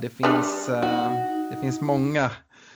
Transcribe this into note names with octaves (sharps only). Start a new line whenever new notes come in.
G3 D4 G#4
D#4 F#4
D#4